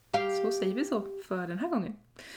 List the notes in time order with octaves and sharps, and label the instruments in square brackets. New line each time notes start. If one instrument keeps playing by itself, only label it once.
[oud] G4 F5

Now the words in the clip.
så säger vi så för den här gången.